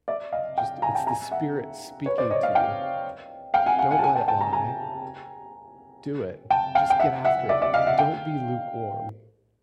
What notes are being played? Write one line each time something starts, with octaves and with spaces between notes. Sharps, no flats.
D5 E5
D#5 F5
F5 G5
G#5 A#5
G5 A5
G#5 A#5
E5 F#5
B4 C#5
C5 D5
C#5 D#5
D#5 F5
F5 G5
F5 G5
F#5 G#5
F#5 G#5
F#5 G#5
A5
F#5 G#5
G5 A5
G5 A5
G#5 A#5
G#5 A#5
G5 A5
F5 G5
G5
E5 F#5
E5 F#5
D5 E5
D5 E5
D#5 F5
E5 F#5
F5 G5